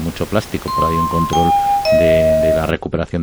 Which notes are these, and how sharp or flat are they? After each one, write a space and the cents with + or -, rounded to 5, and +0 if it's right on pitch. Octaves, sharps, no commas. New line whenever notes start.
C6 +5
G5 +45
D#5 +35